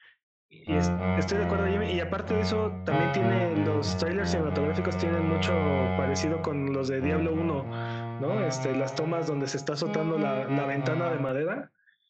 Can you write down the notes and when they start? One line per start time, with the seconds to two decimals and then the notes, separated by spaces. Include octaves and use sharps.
0.68 F2
0.99 F#2
1.31 F2
2.26 F#2
2.90 C#3
3.21 A#2
3.53 G#2
3.84 F#2
4.16 F2
4.48 F#2
7.01 F2
7.32 F#2
7.63 A#2
8.26 C3
8.59 C3
8.90 C#3
9.85 G#3
10.17 G#3
10.48 C#3
10.80 C3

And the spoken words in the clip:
Y estoy de acuerdo, Jimmy. Y aparte de eso, también tiene los trailers cinematográficos tienen mucho parecido con los de Diablo 1. ¿no? Este, las tomas donde se está azotando la, la ventana de madera.